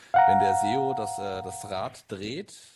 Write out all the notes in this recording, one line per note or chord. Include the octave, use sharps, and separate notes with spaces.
F5 F#5 A#5